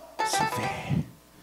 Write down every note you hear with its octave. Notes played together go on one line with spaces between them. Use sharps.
F#3 A4
G4
A4
B2
G4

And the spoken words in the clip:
se vê.